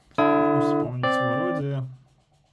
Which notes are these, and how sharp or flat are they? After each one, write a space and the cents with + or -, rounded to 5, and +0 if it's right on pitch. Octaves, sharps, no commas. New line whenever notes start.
D3 +0 E4 +20 D#6 +30
C4 +0 D5 +0